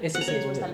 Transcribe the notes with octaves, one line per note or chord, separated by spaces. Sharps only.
F#5
A#5
C#5